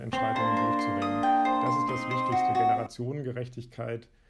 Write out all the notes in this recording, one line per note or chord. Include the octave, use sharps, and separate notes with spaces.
C4 C6
A#3 D4 C5
C5
C6
D#6
G5
C5
C6
C4 D#4 C6
C5
F#4
F#4